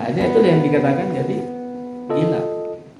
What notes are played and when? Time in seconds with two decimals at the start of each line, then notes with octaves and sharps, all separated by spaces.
0.21 B3
2.10 F4 A4 D#5